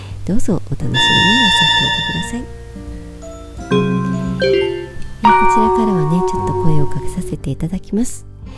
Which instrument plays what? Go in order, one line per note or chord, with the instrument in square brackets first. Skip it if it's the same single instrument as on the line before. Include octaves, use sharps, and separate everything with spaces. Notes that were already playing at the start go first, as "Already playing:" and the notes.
[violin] A#5 A6
[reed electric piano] C3 F#3 C4 [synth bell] G#4 C6 G6
[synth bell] G4 C5 G6
F4
[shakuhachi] F#4 [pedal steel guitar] A#5 D6 F#6